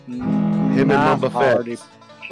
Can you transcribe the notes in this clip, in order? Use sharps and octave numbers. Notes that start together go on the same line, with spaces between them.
E3 G#3